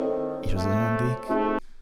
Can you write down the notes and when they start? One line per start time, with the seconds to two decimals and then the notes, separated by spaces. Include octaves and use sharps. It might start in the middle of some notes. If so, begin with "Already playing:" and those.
Already playing: D#3 C4 E4 A4 C#5
0.57 A3
1.29 A3 C4 D#4 G#4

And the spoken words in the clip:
És az ajándék,